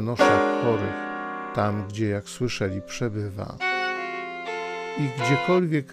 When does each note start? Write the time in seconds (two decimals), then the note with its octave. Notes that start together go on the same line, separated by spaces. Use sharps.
0.19 G#3 D4 F#4 A#4 C#5
3.60 F#4 F#5
3.96 F4
4.45 A4
5.18 F4 B4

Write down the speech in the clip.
noszach chorych tam, gdzie, jak słyszeli, przebywa. I gdziekolwiek